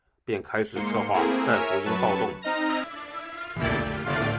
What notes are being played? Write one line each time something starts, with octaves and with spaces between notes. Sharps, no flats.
G#2 A#3 C6 C#7
A3 A#3 C4 E4 G#4 A#4
A#4 C#5 E5 G#5 F6
F#2 F#3 B4 A5 C#6
C4 D#4 D#5 A#5 F6 A#6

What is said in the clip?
便开始策划战俘营暴动。